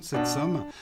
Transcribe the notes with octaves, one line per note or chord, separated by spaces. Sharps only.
B2 D4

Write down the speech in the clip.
de cette somme,